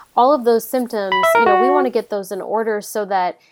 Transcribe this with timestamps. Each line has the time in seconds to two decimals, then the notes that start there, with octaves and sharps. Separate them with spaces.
1.12 B5
1.23 E5
1.35 A#4
1.46 F#4